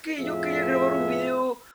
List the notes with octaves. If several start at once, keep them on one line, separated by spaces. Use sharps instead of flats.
F2 A2 F4 G#4 E5